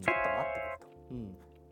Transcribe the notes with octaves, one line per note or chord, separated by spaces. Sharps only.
C5 C#5 E5 F5 G#5